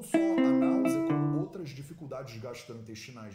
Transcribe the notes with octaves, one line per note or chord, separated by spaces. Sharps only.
E4
C4
E4
E4
D3